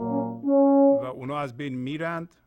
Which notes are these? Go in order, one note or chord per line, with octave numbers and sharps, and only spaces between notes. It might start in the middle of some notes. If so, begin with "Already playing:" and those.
Already playing: A#2 F#3 A#3
C#4
C#4